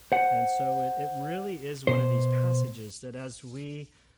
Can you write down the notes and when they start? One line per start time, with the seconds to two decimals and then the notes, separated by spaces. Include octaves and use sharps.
0.12 C5 F#5
1.87 B2 C5